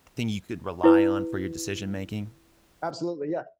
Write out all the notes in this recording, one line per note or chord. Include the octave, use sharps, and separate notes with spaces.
E4 B4